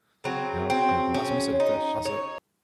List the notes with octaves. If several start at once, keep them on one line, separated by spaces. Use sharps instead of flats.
C#3 F#3 C4
C4
C#4
D#4
C#5